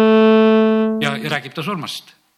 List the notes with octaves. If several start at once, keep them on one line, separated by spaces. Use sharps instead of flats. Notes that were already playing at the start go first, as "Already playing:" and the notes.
Already playing: A3